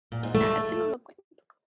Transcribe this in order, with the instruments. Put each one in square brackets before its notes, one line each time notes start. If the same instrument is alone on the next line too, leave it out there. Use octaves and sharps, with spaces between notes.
[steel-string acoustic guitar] A#2
G#2
A3